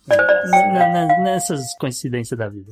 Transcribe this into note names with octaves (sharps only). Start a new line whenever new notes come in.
D5
C5
D5
G5
F5
F5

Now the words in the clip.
É. Tá nessas coincidências da vida.